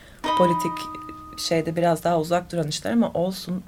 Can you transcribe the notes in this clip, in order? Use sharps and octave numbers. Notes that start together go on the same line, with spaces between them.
D#4 D#5 B5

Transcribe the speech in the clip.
politik şeyde biraz daha uzak duran işler ama olsun.